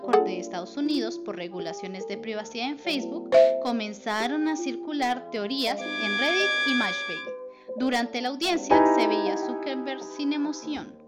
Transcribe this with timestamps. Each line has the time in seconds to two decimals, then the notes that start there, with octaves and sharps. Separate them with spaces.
0.13 G#4 A4 F#5
3.32 C5 E5
5.84 D6 G#6
8.70 D#4 E4 G4 B4 G#5 A#5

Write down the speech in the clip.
Corte de Estados Unidos por regulaciones de privacidad en Facebook, comenzaron a circular teorías en Reddit y Mashable. Durante la audiencia se veía Zuckerberg sin emoción,